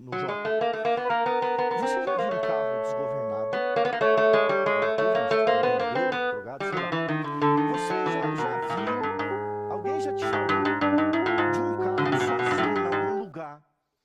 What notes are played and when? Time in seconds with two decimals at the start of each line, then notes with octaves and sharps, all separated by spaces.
0.12 F#3
0.28 G#3
0.45 A3
0.61 A#3
0.73 A3
0.85 A#3
0.97 B3
1.05 B4
1.09 A#3 A#4
1.26 B3
1.42 B3
1.58 B3
1.71 B3
1.82 C4
2.07 B3 C#5
2.18 A#3 C5
2.29 A3 C#5
2.43 A3
3.53 B3
3.76 A#3
3.85 B3
3.93 A#3
4.01 A3 C#5
4.17 A3
4.33 G#3
4.49 G3
4.66 G#3
4.82 A3
4.98 A3 C#5
5.15 A#3
5.31 A3
5.47 A#3 C5
5.63 B3
5.79 A#3 A#4
5.95 C4 B4
6.12 B3
6.60 G3
6.72 F#3
6.77 F3
6.92 E3
7.08 D#3
7.24 D3
7.41 D3 A4
7.57 D#3
7.74 F3
7.90 F#3
8.06 E3
8.22 D#3
8.38 B2 A#4
8.46 A4
8.53 A#4
8.62 A2
8.70 A#2
8.77 A2
8.87 G#2 B4
9.01 G2 A4
9.11 A#4
9.19 G#2
9.31 G4
9.36 G#4
9.84 G4
10.22 A2
10.33 G#2
10.49 G2
10.65 G#2
10.81 G2 D4
10.92 D4
10.98 G2 D#4
11.13 G#2 E4
11.22 F#4
11.26 A2 F4
11.38 G#2
11.78 F#4
11.98 D3
12.05 C#3
12.12 C3
12.20 B2
12.27 A#2
12.39 B2
12.46 G#2
12.51 G2
12.58 A2
12.63 G#2 G#4
12.75 G2 G4
12.92 G#2